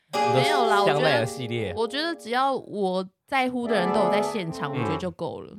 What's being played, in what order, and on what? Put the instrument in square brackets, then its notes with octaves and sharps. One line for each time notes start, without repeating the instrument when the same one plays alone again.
[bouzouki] A#3 D4 G4 G#4
[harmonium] D2 B3 D4 G#4 D5 E5
A3 C4
C#4 E4 F#4 G4 A4 C5